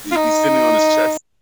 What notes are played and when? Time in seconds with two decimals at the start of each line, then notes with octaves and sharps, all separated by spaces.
0.11 F4
0.16 D#4